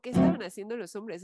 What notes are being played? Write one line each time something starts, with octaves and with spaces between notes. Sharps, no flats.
F2 D3 F#3 A3 C4